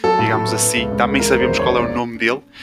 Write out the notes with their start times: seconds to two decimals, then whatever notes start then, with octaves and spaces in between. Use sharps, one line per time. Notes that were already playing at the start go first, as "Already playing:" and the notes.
0.04 F#3 A4
0.19 A2
0.33 F#3
0.48 B3
0.62 B3
0.77 C#2
0.92 C#2
1.06 C#2
1.19 E3 A#4
1.34 E1
1.40 C5
1.49 E1
1.59 C#5
1.64 E1
1.78 D5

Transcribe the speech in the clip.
digamos assim. Também sabemos qual é o nome dele,